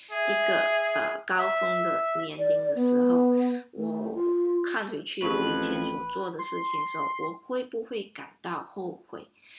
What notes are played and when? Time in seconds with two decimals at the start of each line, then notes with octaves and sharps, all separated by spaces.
0.11 G#4 E5
1.39 E5
2.39 D5
2.75 B3
3.77 A3
4.14 F4
5.22 A1 F2 G4 G#4 B4 C#6
6.39 C6